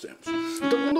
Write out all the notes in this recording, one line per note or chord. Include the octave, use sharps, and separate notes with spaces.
E4
C#4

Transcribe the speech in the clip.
temos. Então quando